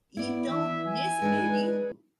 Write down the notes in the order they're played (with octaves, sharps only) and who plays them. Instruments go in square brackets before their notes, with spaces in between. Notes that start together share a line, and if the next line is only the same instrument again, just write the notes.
[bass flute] B3 [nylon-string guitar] E4 D5
[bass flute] E3 [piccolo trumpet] E5
[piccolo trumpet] G#5
[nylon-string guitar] G#3 D4 D#4 [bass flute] B4